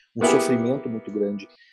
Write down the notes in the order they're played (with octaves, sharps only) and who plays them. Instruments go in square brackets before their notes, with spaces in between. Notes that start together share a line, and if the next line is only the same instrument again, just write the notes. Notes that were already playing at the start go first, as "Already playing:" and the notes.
[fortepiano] A#3 B3 E4 G4 G#4